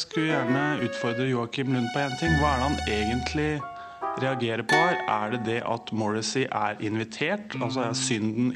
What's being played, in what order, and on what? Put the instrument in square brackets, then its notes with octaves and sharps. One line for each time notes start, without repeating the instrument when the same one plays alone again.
[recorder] A4
[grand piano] B3 E4 E5 [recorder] B4
[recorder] F#4
[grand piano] D#6
[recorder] C#5
[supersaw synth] F#5
[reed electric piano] D#2 A6
[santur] F5 C#6
E4 G4 D#5 G#5
[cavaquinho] F#4 A5
[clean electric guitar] C3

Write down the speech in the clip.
skulle gjerne utfordre Joakim Lund på én ting. Hva er det han egentlig reagerer på her? Er det det at Morrissey er invitert? Altså er synden